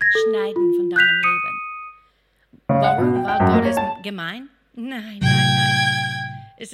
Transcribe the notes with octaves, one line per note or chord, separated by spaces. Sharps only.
G#6 A#6
A4
F4
F#6 G6 B6 F7
D#6 C#7 D#7
C#3
F#5
B2
G5
G5
F#2
A#3
C#5
A5
A2 C3 F#3 G5 G#6